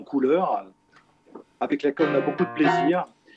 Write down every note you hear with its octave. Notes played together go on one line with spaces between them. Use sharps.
D3 F3 G3 C4
A#2
E3 F4 F#4 C5 F5 A#5